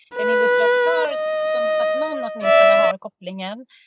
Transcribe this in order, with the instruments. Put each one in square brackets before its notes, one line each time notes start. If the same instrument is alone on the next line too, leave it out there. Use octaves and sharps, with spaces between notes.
[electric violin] B4
D#5
D5 E5